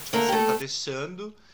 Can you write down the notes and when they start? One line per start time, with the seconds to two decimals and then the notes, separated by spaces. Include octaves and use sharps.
0.13 D3 A3 A#3 A#4
0.29 G4
0.32 A3 A4